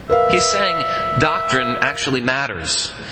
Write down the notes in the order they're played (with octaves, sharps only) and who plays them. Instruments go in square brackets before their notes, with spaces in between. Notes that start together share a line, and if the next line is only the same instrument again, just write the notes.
[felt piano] A#4 B4 F5 [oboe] E5